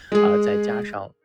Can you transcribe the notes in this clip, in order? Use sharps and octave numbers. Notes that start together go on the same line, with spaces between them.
G#3 G#4